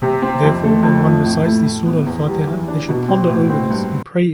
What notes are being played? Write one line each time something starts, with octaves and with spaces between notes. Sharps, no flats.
C3
C4
F2
A3
F2
F3
A2
A3
A2
B3
E2
G3
E3
D4
B2
C4
A2
C4
G2